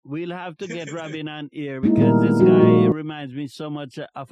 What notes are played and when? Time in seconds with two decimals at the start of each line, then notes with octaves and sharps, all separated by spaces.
1.83 G#3 A#3 D#4 E4
1.97 A#2 D#3 G3 B3 G#4 A#4
2.40 F3 G3 D#4 F#4 G4
2.62 A#2 A3 F4